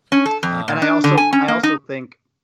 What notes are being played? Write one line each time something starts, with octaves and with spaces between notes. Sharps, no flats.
C#4
A4
F2
A#2
D4
D3
G#5
C#4
A#3
D#4